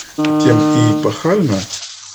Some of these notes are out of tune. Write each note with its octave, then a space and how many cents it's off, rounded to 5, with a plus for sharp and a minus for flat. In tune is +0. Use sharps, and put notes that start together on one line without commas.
D#3 -35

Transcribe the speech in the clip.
тем и эпохально,